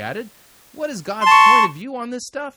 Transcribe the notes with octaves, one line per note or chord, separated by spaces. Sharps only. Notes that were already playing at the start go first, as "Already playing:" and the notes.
A5 C6 C#6